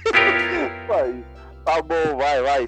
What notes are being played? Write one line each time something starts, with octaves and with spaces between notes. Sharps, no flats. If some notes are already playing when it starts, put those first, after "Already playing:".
B3 E4 F4 G4 A#4 C#5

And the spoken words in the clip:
Isso aí. Tá bom, vai, vai.